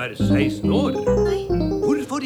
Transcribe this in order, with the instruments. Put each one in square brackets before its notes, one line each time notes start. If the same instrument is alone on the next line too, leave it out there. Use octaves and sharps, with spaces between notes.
[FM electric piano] G#1 G#2 G3 C4
D4
D#4
F2 D#3 G3 D#4
D4
C4
G#4
B1 B2 G3 B4
G#4
G4
G#1 G#2 F3 F4
D#4
G4
G#4